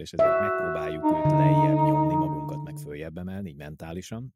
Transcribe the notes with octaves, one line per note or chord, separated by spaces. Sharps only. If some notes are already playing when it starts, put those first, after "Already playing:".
F#4 E5
D#4
D3